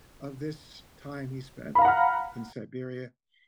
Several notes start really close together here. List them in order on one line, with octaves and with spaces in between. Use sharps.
B5 F5 A#5 F#5 F6